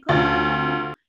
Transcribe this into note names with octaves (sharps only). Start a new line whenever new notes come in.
D2 F4 A6